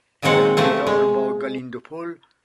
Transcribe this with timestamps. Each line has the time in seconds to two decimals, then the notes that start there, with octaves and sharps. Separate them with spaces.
0.22 A#2 D#3 F#3 G#3 C4 F#5
0.57 C3 F3 A3 C4
0.87 G#3